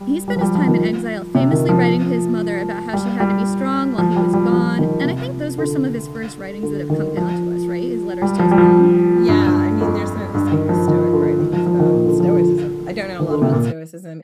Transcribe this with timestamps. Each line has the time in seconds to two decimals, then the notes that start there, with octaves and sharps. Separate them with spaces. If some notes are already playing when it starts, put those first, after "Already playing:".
Already playing: G3
0.28 G3
0.36 F3
0.41 G3
0.55 F3
0.67 D#3
1.35 C3
1.51 D#3
1.69 F3
2.93 G3
3.20 G3
3.98 F3
4.16 G3
4.34 G3
4.52 F3
4.79 D#3
5.05 C3
5.58 D3
6.63 D3
6.90 D#3
7.17 F3
8.22 G3
8.39 F3
8.51 G3
8.58 F3
9.28 G2
9.46 G2
9.81 F2
10.34 G2
10.52 D#3
10.69 F3
10.88 D#3
11.13 D3
11.39 D#3
11.53 F3
11.66 F3
11.80 D#3
11.93 A#2
12.06 D3
12.20 F3
12.32 D3
13.19 D#3
13.30 D3
13.42 C3
13.52 A#2